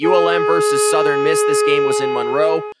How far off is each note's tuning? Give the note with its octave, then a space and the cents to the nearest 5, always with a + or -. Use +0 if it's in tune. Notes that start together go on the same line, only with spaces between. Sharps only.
G#4 +20